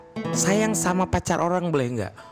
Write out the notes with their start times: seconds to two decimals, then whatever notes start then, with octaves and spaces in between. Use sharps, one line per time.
0.16 A3
0.25 E3
0.33 E2